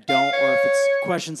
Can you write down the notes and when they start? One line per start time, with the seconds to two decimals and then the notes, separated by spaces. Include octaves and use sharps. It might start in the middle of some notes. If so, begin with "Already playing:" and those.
0.09 F5
0.33 C#5